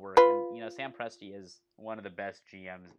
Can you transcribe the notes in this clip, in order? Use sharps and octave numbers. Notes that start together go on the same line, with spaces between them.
F4 B4